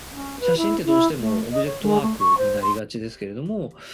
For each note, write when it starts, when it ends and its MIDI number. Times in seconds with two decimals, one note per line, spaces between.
0.12 0.37 61
0.39 0.53 71
0.57 0.74 64
0.85 1.06 64
1.19 1.39 57
1.51 1.63 75
1.65 1.81 73
1.82 1.97 56
2.02 2.13 57
2.19 2.37 85
2.37 2.58 72
2.62 2.71 84